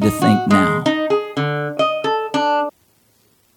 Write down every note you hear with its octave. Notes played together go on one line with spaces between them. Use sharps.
D#4
F#4
G#3
D#4
G#4
D3
D#5
A4
D4